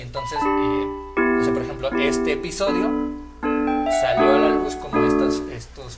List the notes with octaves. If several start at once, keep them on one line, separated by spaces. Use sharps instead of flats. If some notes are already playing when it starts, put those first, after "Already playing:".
B5
A5
D4 G4 B5
B3 E4 G4
B3 E4 G4
B3 D4 A4 B5
B3 D4 A4 A5
G5
E5
F#5
A3 D4 F#4 A4 F#5
A3 D4 F#4 A4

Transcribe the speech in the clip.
entonces, eh, o sea, por ejemplo, este episodio salió a la luz como estas, estos